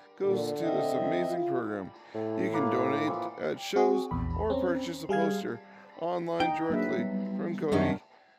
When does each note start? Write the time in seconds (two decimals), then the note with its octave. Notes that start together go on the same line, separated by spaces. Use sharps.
0.24 A#2 D3
0.63 C4 D#5 E5
0.95 F2
1.29 F4
2.14 A2
2.53 A#3 B4
3.07 E3 F3 E4
3.76 C4 F#4 G#4
4.11 A#1 E2 B5
4.50 C4 C#4
5.09 G3 G#4 F5 G#6
6.40 D#4 G5
6.70 F#3 A#3 D4 G#4 B4 E5
6.98 G3 B3
7.72 F#2 D#3 C#4 D4 A#4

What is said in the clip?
goes to this amazing program. You can donate at shows or purchase a poster online directly from Cody.